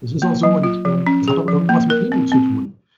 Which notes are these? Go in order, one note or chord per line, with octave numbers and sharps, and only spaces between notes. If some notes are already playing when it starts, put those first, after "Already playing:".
A#3
F#3
F4
F3
C#4
G#4
F3
A#3
A#4
C4
C4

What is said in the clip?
es ist auch so und ähm, es hat auch irgendwas mit Demut zu tun.